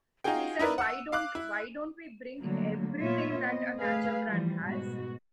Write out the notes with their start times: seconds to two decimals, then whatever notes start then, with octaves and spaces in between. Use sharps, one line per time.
0.24 D#4 F4 F#4 G#4 G5
0.59 D#4 E4 A#4 B4 D5
0.78 F#5 E6
1.12 F5 D6 F#6
1.35 E4
2.39 D3 F#3 G3 A3 A#3
2.99 A#2 A#3 B3 F4 C#5 E5
3.43 B3 C4 D#5
3.77 A3 G#4 B4 F5
4.27 E3 F3 G3
4.66 G#2 B2 F#4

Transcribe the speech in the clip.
we said why don't why don't we bring everything that a natural brand has